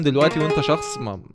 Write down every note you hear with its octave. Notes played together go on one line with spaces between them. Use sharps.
F3
A#3
G#3
G#4